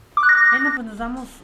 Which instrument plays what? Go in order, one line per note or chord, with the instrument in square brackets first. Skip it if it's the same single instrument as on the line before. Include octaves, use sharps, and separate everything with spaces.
[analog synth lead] D6
F#6
A#6